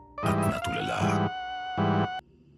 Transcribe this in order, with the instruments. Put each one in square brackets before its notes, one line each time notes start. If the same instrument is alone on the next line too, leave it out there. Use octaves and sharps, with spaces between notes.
[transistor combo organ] D5
G#2 E3 G3 D#5
D#5
E5
F5
F#5
G#2 E3 G3
G#2 E3 G3